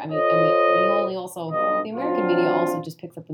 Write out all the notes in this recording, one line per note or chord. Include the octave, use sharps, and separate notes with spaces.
F4 A4 C5 C#5 D#5
B1 G2 D#5
F#3 C4 D4 F4